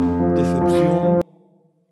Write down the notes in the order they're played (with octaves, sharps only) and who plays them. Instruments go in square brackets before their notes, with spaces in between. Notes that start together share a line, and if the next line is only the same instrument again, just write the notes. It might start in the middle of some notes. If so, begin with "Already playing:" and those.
Already playing: [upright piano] F2
F3
F3
F3